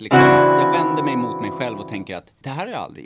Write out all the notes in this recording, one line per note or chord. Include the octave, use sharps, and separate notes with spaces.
C#3 E3 C4 D4 E4 F#4